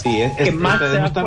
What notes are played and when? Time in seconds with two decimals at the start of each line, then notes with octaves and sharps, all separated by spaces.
0.06 G#5
0.67 C#6 F6 G6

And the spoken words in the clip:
Sí, es, que es- se no está cuenta.